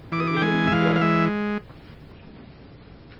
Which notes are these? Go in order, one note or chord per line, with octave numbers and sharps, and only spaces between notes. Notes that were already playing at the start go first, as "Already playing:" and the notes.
E3 D6
D#6
D6
G5
G#3 G#5
E5
E3 F5
F5
G#3 E5